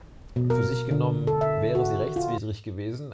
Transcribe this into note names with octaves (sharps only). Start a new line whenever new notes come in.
B2
A#4
D3
A4
E5
F#4
F4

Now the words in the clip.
für sich genommen wäre sie rechtswidrig gewesen.